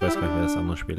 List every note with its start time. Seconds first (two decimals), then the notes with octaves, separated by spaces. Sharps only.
0.01 G4
0.08 E4
0.15 G3
0.21 D4